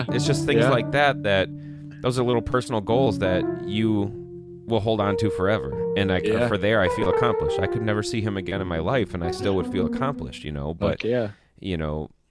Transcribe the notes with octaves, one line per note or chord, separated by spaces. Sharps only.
F#2 D3 F#3 D4
E4
D#4
D4
D4
E2 C3 F3 C#4
E4
F4
A#4
G#2 F3 A#4
B4
A#4
A4
A#4
G4
F4
E2 B2 F#3
F#4
C4
B3
A#3
B3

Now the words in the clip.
mean, it's just things like that that those are little personal goals that you will hold on to forever. And I, for there, I feel accomplished. I could never see him again in my life, and I still would feel accomplished, you know. But Fuck yeah, you know,